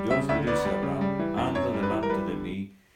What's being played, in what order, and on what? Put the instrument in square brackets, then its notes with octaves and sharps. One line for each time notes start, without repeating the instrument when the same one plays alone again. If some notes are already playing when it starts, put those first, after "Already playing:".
Already playing: [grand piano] G3
C#3 E5
D2 E5
B3 D5
G3
C#3
G3
E3
F#2
F#2 C#5
G3
B4
E3
A#4
G3 B4
D3